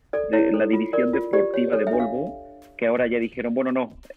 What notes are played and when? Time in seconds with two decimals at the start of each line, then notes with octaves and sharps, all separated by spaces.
0.13 A4 D5
0.33 E4 C#5
0.54 A4
0.73 F4
0.93 A#4 D5
1.13 F4
1.33 G4 D5
1.54 C#5
1.73 A4 C#5
1.87 E5
1.93 D4
2.00 F5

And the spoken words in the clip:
de la división deportiva de Volvo que ahora ya dijeron, bueno, no,